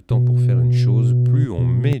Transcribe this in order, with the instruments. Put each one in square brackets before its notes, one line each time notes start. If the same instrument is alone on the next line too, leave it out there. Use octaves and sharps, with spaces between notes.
[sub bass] B2
B2